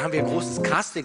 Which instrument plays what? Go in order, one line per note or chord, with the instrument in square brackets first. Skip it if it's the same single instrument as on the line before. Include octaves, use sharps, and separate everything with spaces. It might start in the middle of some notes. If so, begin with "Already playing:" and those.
Already playing: [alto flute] C5
[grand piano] B2 B3 F4 B4 D5
[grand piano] F3 G#3 [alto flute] C5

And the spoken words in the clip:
haben wir ein großes Casting